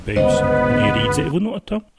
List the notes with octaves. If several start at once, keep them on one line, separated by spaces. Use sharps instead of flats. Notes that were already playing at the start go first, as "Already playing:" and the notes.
G1 C#2 B3 B4 C5 D#5